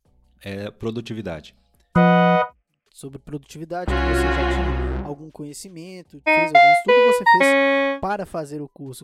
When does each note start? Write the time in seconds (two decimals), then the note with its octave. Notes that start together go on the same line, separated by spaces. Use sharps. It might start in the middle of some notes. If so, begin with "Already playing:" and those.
1.96 F3 B4 D#5 F#5
3.88 C2 C#4 F4 F#4
6.27 D#4
6.55 F5
6.89 B4
7.27 A#5
7.41 C#4